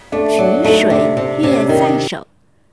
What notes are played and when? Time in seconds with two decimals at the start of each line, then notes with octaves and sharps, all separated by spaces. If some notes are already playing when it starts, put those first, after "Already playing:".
0.12 A3 D4
0.38 F#3 D4
0.64 A3 D#4
0.90 C3 D4
1.16 C3 D4
1.43 C3 C#4
1.55 D4
1.68 D#3 D#4
1.82 D4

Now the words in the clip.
《举水月在手》，